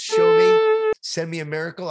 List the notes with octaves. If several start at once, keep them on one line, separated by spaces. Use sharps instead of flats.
A4